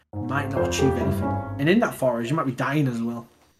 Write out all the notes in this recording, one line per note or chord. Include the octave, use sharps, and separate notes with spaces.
G#2
G#1
F2 C5
F1 G4
G2 E4
G#1 C#4